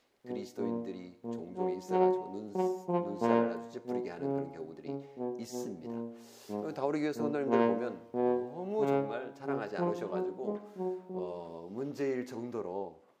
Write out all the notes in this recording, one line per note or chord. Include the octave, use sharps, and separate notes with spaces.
B2
A#2
A#2
F#3
F#3
F#3
F3
A#2
B2
C#3
C#3
B2
B2
A#2
G#2
A#2
A#2
B2
C#3
C#3
F3
F#3
G#3
F#3
F#3